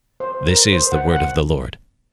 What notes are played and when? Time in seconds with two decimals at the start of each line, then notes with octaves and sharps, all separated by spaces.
0.20 C5
0.46 A#4
0.73 C5
0.92 F#5
1.12 F#5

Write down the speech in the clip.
This is the word of the Lord.